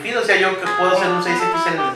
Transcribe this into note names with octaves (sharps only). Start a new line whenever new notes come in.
G#4
G3
D4
B3
A4
E4
G4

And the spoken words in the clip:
Fit, o sea, yo que puedo hacer un 6XL en el